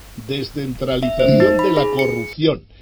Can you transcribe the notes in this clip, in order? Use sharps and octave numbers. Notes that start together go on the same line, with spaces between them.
E5
C5
D#4
B5
G#4
C#7